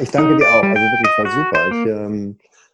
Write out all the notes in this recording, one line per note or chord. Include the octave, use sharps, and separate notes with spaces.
D#4
D5
G3
G5
D#5
F#4
C5
A#3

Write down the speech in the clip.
ich danke dir auch. Also wirklich, war super. Ich, ähm,